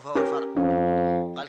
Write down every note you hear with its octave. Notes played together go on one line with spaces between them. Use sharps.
C#4 G4 A#4
F2 C#4